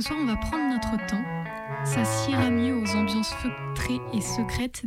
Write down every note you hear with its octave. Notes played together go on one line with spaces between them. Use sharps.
C#3 C#4
A3
B3 C#4
A3
F#3 C#4
E3
A3
C#3
A2 C#4
A2
F#2 C#4
F#2 E4
C#4
C#3
B2
A2
B2 F#3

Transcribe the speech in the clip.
soir on va prendre notre temps, ça s'ira mieux aux ambiances feutrées et secrètes